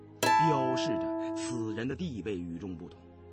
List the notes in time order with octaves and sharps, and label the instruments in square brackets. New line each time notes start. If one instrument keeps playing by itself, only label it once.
[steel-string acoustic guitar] E4 A5